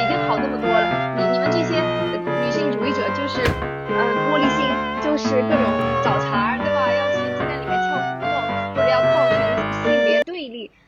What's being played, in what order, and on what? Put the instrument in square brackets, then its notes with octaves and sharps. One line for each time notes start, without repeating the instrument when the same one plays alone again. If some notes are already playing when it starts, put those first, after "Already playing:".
Already playing: [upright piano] C2 [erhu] F5
[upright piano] D3
D2
[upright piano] F3 [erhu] F5
[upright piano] C3
[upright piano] F#3 [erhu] E5
[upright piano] B1
[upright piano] F3 [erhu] D#5
[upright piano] F3
[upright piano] C#3 [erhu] D5
[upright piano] G#3
[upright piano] G2 [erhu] C5
[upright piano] G2
C#2
C#2
[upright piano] G#3 [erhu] C5
[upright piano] D#3
D2
D2
A3
A2
[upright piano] D#2 [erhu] C#5
[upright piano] E1
C#3
D#2
[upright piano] G2 [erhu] D5
[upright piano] G2
B2
C#2
[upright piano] F#3 [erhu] F#5
[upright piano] C3
[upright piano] G1 [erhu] F5
[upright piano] G2
[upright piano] F#1 [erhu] E5
[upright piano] C3
G#1
G#1
[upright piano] A#3 [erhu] D5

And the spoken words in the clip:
已经好这么多了，你你们这些呃女性主义者就是，嗯、玻璃心，就是各种找茬儿，对吧？要去鸡蛋里面挑骨头，或者要造成性别对立，